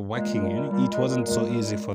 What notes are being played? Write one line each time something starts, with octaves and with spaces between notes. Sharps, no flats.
A#2 G#3
G#3
A#2
G3
A#2 G3
G#3
A#2
G#3
A#2 G#3
G3
A#2
G#3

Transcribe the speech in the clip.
working in, it wasn't so easy for